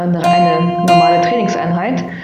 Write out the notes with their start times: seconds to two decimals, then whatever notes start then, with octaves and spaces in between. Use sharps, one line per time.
0.24 F4
0.88 F4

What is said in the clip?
eine, normale Trainingseinheit.